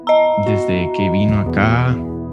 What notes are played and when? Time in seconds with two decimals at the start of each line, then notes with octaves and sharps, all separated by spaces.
0.07 D#5 A#5